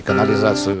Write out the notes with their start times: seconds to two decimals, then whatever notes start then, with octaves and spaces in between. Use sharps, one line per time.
0.09 C3 F6
0.28 C3
0.46 D4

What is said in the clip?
kanalizáciu,